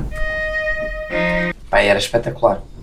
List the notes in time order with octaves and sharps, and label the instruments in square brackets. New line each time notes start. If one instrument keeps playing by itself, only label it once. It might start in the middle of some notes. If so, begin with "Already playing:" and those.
[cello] D#5
F3 D#4